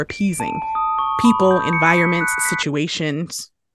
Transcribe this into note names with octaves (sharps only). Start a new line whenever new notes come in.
D7
A5
A5
D#6
C#6
B5
G6
C#7
B6
F#6
B6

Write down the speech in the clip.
appeasing people, environments, situations,